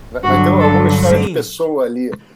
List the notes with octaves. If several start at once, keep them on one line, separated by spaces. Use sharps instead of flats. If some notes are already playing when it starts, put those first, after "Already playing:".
G2 D3 F#3 F#4
A4